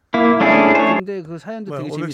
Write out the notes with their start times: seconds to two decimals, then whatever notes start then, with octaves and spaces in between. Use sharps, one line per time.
0.14 A#3 E4
0.40 A3 C#4 D4 E4 G#4
0.75 C5 C#5